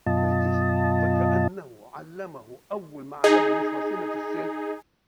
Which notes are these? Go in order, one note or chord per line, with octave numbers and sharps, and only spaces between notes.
F#2 B2 F4 D#5 A5
D#4 G#4